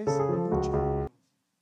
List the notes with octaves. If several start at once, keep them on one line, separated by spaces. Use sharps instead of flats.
C#3 A4
G#4
F3 A4
C#2 F#4
C#2